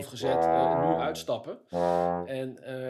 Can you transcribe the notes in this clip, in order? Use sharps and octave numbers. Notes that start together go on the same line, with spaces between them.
E2
F2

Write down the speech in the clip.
hoofd gezet. Uh, nu uitstappen en